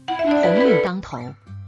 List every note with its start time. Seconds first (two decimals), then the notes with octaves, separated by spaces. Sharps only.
0.08 E4 F#5
0.19 E5
0.25 D4
0.31 D5
0.43 E4 B4
0.55 E4
0.61 B4
0.66 A4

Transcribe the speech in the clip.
鸿运当头，